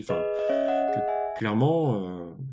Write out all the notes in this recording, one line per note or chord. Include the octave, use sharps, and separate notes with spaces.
G#4 B4 D#5
D#5
C#4 C#5 E5
D#5 F#5
G#4 D#5 F#5
E5 G#5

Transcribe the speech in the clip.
enfin, que clairement, euh,